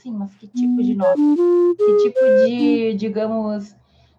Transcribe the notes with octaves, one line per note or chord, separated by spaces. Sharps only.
B3
C#5
D4
F4
G#4
C5
D4